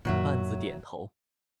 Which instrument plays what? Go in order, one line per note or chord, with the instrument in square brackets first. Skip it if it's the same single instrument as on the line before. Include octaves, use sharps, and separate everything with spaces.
[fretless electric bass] F#2 A#2 [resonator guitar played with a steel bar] D#3 F#3 E5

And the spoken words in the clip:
暗自点头。